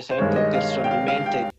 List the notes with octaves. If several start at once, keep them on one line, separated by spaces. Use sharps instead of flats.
C5
G2 D#3 G#3 C#5
D#5
F5
G5
F5
F5
G5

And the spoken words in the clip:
sempre personalmente